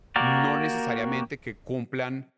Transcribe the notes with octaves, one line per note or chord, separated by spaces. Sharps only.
A#3 F#4 G4 A#4 D5